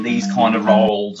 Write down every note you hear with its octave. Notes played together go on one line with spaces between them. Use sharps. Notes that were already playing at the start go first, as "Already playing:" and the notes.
Already playing: D#4
G3
G3
D#4
D#4
G3